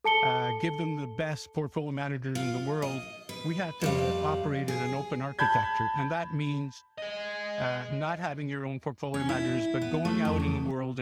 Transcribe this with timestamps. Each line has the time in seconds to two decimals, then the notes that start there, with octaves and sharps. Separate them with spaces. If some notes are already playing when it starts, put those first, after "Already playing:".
0.04 A4 A5 C#7 G7
2.35 F4
2.82 D#5
3.29 B4
3.81 F2 G3 F5
4.68 G#4
5.39 A5 B5 G6 G#6
6.98 G#4 D#5
9.14 C#4
9.29 E4
9.81 B3
10.05 A3
10.25 F2
10.40 E2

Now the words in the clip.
uh, give them the best portfolio managers in the world, we have to operate in an open architecture. And that means uh, not having your own portfolio managers, but going out in the world